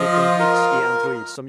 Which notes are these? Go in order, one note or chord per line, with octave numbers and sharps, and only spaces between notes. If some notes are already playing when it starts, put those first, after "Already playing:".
Already playing: F3 D#5
F4
A#4